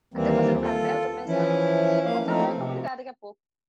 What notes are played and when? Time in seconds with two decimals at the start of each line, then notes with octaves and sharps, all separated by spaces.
0.14 D#2 E3 G3 A#3 C4
0.61 F4 A4
1.27 E3 F3 C#4 E4
2.06 A#3 F5
2.25 F3 A3 C4 D#4
2.56 C3